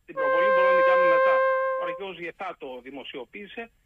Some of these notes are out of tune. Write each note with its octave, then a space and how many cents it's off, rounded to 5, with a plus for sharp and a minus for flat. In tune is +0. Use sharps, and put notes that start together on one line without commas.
C5 +10